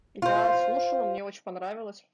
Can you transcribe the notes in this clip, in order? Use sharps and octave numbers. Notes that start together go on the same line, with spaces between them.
F4 C5